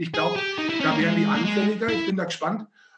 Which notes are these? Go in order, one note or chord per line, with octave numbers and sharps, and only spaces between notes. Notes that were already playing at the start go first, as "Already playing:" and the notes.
G#4
G4
D#4
E4
C#4
A#3
G#3
A#3
G#3
E4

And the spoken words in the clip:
Ich glaube, da wären die anfälliger. Ich bin da gespannt,